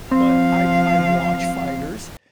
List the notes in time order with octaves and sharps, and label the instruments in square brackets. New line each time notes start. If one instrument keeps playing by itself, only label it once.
[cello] F3 F5 [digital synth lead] C4